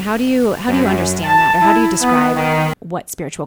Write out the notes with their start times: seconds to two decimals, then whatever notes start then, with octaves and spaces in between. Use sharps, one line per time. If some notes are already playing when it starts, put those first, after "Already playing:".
0.68 F#2
1.23 A5
1.61 E4
2.00 B3
2.35 D#3